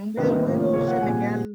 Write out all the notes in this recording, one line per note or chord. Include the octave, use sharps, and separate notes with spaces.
C3 D#3 G3 A#3 B4
A2 F3 A#3
C#3 F3 A#3 C#5
F#5
A#2 G3 C4 G#5